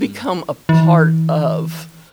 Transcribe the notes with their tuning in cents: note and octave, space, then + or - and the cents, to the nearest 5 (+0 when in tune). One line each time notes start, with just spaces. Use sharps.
E3 -35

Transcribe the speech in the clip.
become a part of